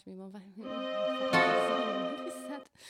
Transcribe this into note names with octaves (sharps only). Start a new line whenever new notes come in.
C4 D#5
F4 F#4 A4